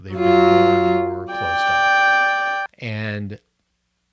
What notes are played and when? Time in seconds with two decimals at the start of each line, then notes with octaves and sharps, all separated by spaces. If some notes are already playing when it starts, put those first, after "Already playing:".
0.13 F#3 F4
1.32 D5 G5